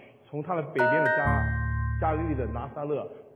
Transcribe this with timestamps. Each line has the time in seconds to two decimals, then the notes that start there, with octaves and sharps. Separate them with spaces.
0.79 D#5 A#5 F#6
1.06 G6 A#6
1.25 D2 A2 C6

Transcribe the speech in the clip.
从他的北边的加加利利的拿撒勒，